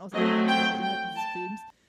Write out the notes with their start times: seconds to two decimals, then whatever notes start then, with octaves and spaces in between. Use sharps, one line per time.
0.13 F#3 A3 C4 D#5
0.48 G5
0.82 G5
1.16 A5